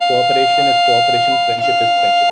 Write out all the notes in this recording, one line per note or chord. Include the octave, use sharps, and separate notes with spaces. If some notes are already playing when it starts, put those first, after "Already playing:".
Already playing: F5
F5